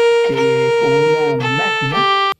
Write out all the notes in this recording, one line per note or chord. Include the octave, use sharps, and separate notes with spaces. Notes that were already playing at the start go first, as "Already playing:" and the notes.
Already playing: A#4
A#4
A4
G4